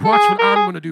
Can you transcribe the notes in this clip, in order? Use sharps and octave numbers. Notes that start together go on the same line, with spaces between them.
A4
G#4
A#4
G#4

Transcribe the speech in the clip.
Watch what I'm going to do.